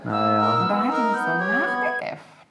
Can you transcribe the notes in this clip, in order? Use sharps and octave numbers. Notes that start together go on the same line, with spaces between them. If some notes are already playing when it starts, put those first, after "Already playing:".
A#3 E6
D#4 A#4
B3
D#4 A#4
B3 G6
G4 C#5 G#6
B3